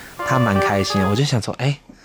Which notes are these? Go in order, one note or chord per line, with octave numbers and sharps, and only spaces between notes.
F4 D5
G4
G#4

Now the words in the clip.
她蛮开心。我就想说，哎。